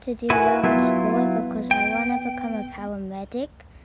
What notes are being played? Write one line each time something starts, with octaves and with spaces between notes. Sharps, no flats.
E4 F#4 A#4 B4 G#5
F#3 B3 E4 F4
G5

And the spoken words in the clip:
to do well at school because I want to become a paramedic